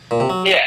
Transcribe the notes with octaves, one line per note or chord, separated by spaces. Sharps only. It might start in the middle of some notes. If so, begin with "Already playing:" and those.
A#2
C3
F#3